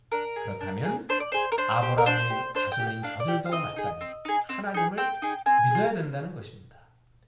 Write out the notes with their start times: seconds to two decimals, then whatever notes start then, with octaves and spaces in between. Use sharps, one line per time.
0.12 D4 A#4
0.36 G#4
0.61 D4
0.85 G#4
1.09 D4 C5
1.20 D5
1.32 G#4 C5
1.52 A#4
1.58 D4 C5
1.82 G4
1.98 A#4
2.06 D4 C5
2.30 G4
2.55 D4 C5
2.72 G5
2.79 G4
2.87 G5
3.03 D4 F5
3.20 D5
3.28 G4
3.46 F5
3.52 C4 D#5
3.76 D#4 G#4
4.01 C4
4.25 D#4 G#4
4.49 C4
4.74 D#4 G#4
4.98 C4 G5
5.22 D#4 G#4
5.46 C4 G#5
5.71 F4 G#4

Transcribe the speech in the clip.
그렇다면 아브라함의 자손인 저들도 마땅히 하나님을 믿어야 된다는 것입니다.